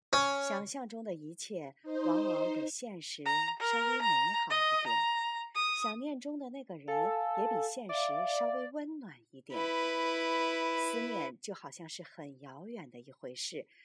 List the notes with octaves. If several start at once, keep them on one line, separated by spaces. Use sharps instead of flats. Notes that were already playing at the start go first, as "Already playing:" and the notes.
C#4
D#4 C5
A#5
A#4
A#5
D#5
A#5
D#6
A4 F5 G#5
D5 E5 F5
E4 B4